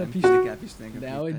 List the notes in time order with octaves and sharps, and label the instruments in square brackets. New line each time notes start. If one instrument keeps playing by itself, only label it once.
[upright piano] F#4